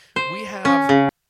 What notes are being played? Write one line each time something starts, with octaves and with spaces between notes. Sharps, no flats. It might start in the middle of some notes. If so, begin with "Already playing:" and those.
C5
C#4
C#3